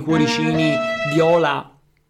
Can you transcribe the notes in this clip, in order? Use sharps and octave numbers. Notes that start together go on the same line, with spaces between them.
A#3
E5